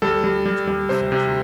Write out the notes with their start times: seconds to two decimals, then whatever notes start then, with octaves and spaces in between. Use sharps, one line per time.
0.02 G3 A4
0.24 G3
0.45 G3
0.67 G3
0.89 C3 C5
1.12 C3